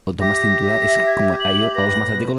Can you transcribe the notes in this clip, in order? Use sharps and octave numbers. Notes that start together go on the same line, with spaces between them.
G4 E5 A#6
G#6
F#7
B4 A#6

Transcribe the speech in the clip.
o tomas cintura, es como a, ellos- a los mazatecos